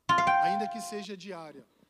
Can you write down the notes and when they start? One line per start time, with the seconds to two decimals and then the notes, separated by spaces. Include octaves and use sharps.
0.09 F4
0.18 F5
0.27 G5